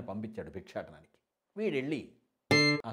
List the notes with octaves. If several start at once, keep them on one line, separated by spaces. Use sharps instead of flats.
D3 C7